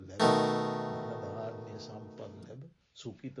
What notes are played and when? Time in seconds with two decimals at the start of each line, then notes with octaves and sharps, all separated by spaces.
0.20 B2 D#3 A3